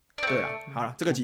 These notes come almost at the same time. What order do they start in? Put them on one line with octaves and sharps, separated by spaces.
D4 C4 A3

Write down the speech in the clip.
对了，好了，这个几分？